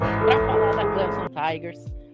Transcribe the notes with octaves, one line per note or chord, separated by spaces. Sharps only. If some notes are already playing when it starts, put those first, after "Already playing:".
Already playing: A1 G#2 E3 A#4
A4
A4
G#4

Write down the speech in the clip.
para falar da Clemson Tigers.